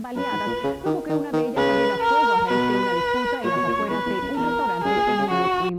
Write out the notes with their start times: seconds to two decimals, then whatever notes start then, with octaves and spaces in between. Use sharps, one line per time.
0.16 F#2 B4
0.32 G#2
0.47 A#2
0.63 C#3
0.86 D#3
1.09 D#3
1.33 D#3
1.57 C#3 B4
2.03 A#4
2.50 B2 B4
3.44 A#2 C#5
3.55 B2
3.67 A#2
3.79 F#2
3.90 E2 B4
4.06 E2
4.22 F#2
4.37 E2 A#4
4.84 F#2 G#4
4.96 A#2
5.07 B2
5.19 C#3
5.30 C#3 F#4